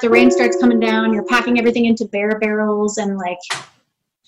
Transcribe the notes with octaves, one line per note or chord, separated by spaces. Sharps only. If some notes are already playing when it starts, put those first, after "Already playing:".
F4 F#4 C#5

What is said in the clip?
The rain starts coming down. You're packing everything into bear barrels and like